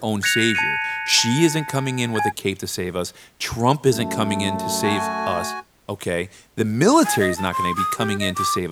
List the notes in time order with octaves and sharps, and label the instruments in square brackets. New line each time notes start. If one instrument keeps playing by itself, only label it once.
[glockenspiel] F#6 G#6 A#6 C#7 F7
A5 G#6 C#7 D#7
A5
G#5 G#6
[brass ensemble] F#2 A5 [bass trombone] A3
[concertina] F#4 G#5
[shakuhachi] G#5
D#5
A5
C6
D#6
G4
D#5
D6